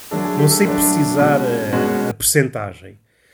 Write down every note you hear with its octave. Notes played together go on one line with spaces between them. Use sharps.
D3 F#3 A3 D4 A4
G#4
G4
A4
D3 F#3 A3 D4 A4
B2 G#3 C#4 F#4
B2 G#3 C#4 F#4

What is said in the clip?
não sei precisar a, a percentagem,